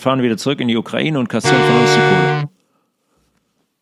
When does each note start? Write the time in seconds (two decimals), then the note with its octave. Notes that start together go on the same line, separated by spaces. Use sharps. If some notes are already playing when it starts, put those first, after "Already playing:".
1.45 D3 A#3 F#4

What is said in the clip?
fahren wieder zurück in die Ukraine und kassieren von uns die Kohle.